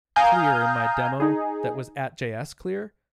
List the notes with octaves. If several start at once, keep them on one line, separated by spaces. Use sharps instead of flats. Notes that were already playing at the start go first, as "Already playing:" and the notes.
F5 G#5 A#5 D#6 F6 G6
D#4 G#4